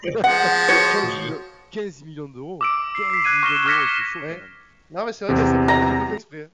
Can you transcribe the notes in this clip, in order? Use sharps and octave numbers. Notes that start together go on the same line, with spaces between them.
F3 G#3 F#5
F#4 C#5
D6 E6 D7
C7
B6 C7
F#6 G#6 D#7
C#6 F6 A#6 C#7 E7 G7
D6 F6 G#6 A#6 B6 C#7
E2 C3
A#5